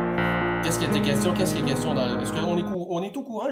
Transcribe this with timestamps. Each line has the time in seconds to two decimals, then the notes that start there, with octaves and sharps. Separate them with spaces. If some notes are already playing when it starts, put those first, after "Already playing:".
Already playing: A#1 A#2 F3
0.18 A#1
0.41 F3
0.66 A#1
0.90 G#3
1.15 G#2
1.39 D#3
1.63 B3
1.89 G#3
2.12 G#2
2.37 G#3